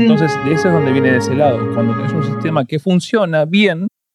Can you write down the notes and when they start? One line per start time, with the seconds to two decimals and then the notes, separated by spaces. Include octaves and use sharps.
0.12 G#2 F#3 A#3 C#4 G#4
0.78 A#4
1.10 A#4
1.43 A#2 G#3 C#4 G#4
1.76 G#4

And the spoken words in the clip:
Entonces, de ese es donde viene de ese lado. Cuando tenés un sistema que funciona bien,